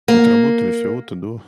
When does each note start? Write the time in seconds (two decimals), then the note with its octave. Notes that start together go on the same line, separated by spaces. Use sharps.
0.08 A#3